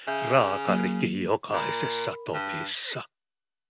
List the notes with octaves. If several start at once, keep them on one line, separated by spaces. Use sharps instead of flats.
C#3 E5 G6
F#3 A#3
A#2 A#4 B5
G2